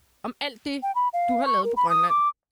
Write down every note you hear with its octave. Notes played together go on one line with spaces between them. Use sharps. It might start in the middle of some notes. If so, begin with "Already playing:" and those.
G5
B5
F5
C#6
A#4
B5
D#6
D6